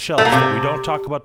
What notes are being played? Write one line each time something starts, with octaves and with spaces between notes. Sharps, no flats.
A3
A#3
C3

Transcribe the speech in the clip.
shelves, but we don't talk about